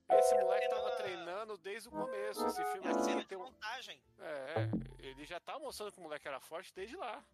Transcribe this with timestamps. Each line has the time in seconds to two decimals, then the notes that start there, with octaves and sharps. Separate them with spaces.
0.10 B4 C5 E5 F#5
1.93 E3 G#3 D#4
2.05 C5
2.36 A#3 B3 D#4 G#4 A4
2.56 G#4 F#5
2.83 A3 B3 C#4 D4 E4 F4
4.56 A2
4.73 F1